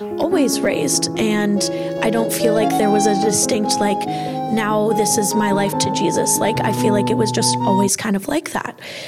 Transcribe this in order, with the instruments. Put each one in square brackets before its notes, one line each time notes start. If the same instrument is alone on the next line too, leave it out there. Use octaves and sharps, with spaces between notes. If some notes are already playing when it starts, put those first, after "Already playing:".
Already playing: [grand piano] G#3
F4
C#4
G#3
E3
E3
F4
F4
[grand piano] E3 [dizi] C#5
[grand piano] E3
E3
G#3
[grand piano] E3 [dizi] D5
[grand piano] C#4 [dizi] F5
[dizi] F#5
[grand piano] E3 [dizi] G5
[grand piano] E3
G#3
C4
[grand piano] C4 [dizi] G#5
[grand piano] G#3
[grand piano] D#3 [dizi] F#5
[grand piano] C4
[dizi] G5
[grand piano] C4
D#3
[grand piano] G#3 [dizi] G#5
[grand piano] C4
[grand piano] G#3 [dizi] A#5
[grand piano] D#3
[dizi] A#5
[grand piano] C4 [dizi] A5
[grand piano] C4
G#3
D#3
B2
B3
B3
B2
[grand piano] B3 [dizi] A5
[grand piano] B3 [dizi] A#5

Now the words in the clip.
always raised. And I don't feel like there was a distinct, like, now this is my life to Jesus. Like, I feel like it was just always kind of like that.